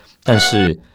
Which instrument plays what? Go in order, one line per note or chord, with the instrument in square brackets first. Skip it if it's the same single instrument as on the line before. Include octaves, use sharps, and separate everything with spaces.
[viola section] F#5